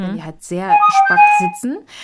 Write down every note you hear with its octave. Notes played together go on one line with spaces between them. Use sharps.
G#5
D#6
G5
G6
G#5